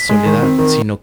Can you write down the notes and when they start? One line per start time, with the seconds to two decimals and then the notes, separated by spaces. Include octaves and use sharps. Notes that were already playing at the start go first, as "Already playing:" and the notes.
Already playing: B6
0.09 G#3
0.25 D#3
0.43 C4
0.58 D#3